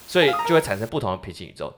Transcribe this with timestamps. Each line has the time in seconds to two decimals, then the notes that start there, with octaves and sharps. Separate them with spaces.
0.22 G#5
0.27 F5
0.33 D#6
0.39 A#5
0.45 A#4